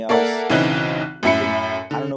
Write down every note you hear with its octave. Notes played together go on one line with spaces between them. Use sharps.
A#3 A4 A#4 D5 E5 F#5
B1 C#3 E3 C4 D#4 F#6
F#2 A2 E4 E5 B5 C#7
D3